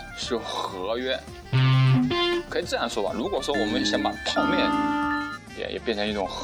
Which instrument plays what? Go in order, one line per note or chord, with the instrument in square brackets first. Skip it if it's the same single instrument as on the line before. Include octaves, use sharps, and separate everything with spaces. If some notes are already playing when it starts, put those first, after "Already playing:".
[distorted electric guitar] C3
F4
[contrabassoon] G#2 [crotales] A6
[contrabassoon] A1 [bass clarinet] D4 [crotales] D#6 F6
[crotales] A6